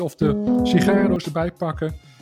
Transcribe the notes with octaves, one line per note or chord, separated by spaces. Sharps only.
G#3
B3
F#3
G#3
B3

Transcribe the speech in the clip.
of de sigarendoos erbij pakken.